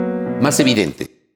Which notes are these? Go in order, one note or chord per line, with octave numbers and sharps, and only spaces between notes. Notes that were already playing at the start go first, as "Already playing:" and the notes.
Already playing: F#3 A#3 B3
B2
D4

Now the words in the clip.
más evidente.